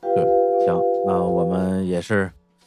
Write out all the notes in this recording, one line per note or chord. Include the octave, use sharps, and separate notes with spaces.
F4 G4 B4 F5 G5